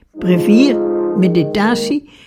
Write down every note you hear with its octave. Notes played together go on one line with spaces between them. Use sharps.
F2 F3 G#3 D#4
G#2 D#3 G#3
A#3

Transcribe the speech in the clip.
brevier, meditatie,